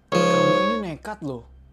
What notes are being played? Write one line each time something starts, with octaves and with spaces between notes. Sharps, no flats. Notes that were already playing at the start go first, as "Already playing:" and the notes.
C#2 F3 D#4 C5 C#5